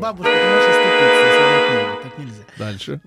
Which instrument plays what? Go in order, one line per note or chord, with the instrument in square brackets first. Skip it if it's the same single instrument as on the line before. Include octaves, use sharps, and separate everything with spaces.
[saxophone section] A#3 B3 D#4 G#4 B4